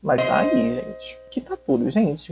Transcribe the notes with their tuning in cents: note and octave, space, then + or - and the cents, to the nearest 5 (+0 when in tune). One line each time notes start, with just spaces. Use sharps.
C5 +0 D#5 +20